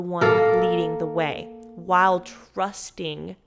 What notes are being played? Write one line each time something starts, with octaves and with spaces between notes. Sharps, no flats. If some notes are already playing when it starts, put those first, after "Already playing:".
A#3 A4 A#4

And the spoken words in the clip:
one leading the way while trusting